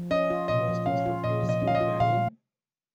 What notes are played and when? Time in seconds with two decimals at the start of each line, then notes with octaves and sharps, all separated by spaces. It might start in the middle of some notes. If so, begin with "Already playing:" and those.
Already playing: F3
0.11 C#4 D#5
0.30 F4
0.48 A#2 D#5
0.68 F3
0.86 C#4 F5
1.06 F4
1.24 A#2 D#5
1.43 F3
1.49 D#5
1.62 C#4
1.67 F5
1.75 D#5
1.81 F4
2.00 A#2 F5